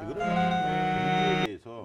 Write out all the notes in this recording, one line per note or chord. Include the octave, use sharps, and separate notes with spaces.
F3 G#3 F5
F#5
F#5
D#3 F#3